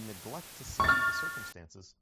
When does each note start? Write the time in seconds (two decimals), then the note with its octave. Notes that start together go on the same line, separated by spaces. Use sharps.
0.80 C#6
0.84 A6
0.88 F6